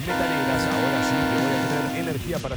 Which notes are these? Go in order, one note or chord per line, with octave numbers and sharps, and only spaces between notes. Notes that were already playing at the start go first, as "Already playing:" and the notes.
D#3 C4 F4 A#4 B4 A5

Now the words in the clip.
metaleras. Ahora sí que voy a tener energía para